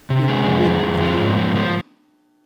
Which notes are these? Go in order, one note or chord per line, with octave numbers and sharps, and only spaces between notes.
C3
G#3 G#4
F2
F2
F2
F3
G#2
F3
F3